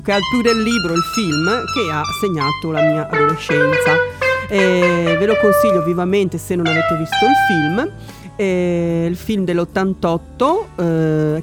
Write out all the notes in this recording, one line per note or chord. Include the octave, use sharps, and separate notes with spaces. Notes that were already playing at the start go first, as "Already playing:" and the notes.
B5
C6
E6
F6
E6
E6
F6
F6
E6
E6
D6
E6
D6
C6
E5
A4
B4
C5
B4
B4
C5
B4
C5
D5
D5
F5
E5
G5